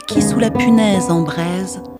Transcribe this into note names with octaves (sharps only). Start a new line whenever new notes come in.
A3
F1 D#2 C#3 G#3
B3
B3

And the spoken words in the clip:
qui sous la punaise en braise